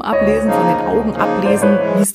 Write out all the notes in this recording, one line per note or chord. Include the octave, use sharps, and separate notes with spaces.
D2 C#5 D#5
C#3 F3 A#3 D#4
D2
C#3 F3 A#3 D#4
G#2 C5 D5
B4 C#5
E3 G#3